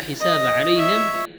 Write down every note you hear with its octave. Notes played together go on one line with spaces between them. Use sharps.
D#5
C#5 E5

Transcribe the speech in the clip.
حساب عليهم